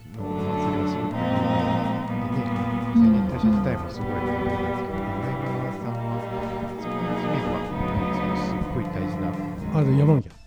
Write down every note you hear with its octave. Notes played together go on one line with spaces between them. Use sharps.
F#2 D3 F#3 A3 D4
A#2 F3 G#3 C4 D#4
A#2 G3 B3
E2 C#3 F3
A#2 G3 B3
G2 E3 G3
A#2 G3 A#3 D#4
B2 F#3 A#3 D#4 G#4
D2 C#3 F#3 B3 D#4
G2 D3 F3
F#2 D#3 G#3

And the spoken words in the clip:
のお祭りはすごく有名でね、はい。浅間大社自体もすごい有名なんですけど、はい。村山さんはそんなに知名度はないですけど、すっごい大事な。あで山宮